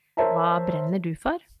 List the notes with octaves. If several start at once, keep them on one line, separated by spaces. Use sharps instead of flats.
A#4 C5 C#5 E5 A5 A#5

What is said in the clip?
hva brenner du for?